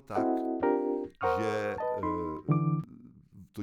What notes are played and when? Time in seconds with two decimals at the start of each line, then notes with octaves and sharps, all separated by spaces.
0.16 C4 E4 F#4 A4 D#5 F#5
0.62 C4 D4 F4 G4 A#4
1.21 A#4 C5 F#5 C#6 D#6 F6
1.78 B4 D#5 A5
2.03 D#4 B5 C6
2.49 D3 E3 D6